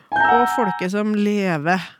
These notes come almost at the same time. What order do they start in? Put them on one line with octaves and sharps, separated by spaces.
G#5 G6 A#5 E6 F#5